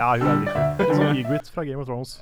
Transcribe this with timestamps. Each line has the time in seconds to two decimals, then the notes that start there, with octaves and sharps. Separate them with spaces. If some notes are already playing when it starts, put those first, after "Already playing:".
0.21 D3 G3 E6
0.46 D5
0.55 D2 E5
0.79 B4
0.90 D3 G3
1.01 D5
1.25 E5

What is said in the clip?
Ja, hun er dritkul. Litt sånn Egrit fra Game of Thrones.